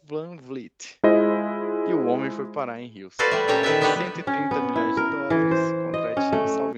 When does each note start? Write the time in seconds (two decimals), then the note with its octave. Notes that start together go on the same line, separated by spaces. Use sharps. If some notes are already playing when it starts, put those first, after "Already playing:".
1.03 G#3 E4 F4 C5 D#5
3.19 F#4 A4 B4 C5 D5 F5
3.31 G3 A3
3.48 A#2 C#4 G4 A4 C#5 A#5
3.63 D#3 A4 B4 D5 E5 A5
3.81 D3 B3 D4 G4 B4 C#5
4.27 C#4
4.51 B3
4.76 E4
4.97 A#4
5.30 E3
5.51 C5
5.94 D#5
6.17 C#4
6.32 A3